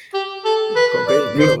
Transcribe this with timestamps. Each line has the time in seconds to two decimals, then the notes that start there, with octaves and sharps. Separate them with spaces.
0.14 G4
0.45 A4
0.76 B4
1.08 D5
1.39 C5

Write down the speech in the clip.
¿Con qué dinero, Mejor.